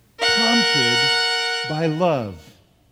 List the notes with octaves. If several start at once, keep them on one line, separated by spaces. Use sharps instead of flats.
A#4 F#5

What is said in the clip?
prompted by love.